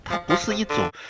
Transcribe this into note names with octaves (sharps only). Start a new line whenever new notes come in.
F3
F3
C3
D3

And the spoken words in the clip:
它不是一种